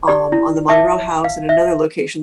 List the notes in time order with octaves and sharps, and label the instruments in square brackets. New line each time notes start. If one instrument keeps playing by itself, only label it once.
[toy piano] G4 D5
E4
E5 A5 D6
F5
E5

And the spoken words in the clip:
um, on the Monroe House and another location